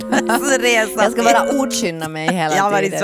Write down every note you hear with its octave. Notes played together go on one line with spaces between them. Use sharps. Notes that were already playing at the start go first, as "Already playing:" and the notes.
Already playing: A3 C5
F4
F4
C4
F#4
F#4
A#3
A4
C#5
A#3 C5
A4
A#3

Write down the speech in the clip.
Jag ska bara okynna mig hela Jag har varit i tiden.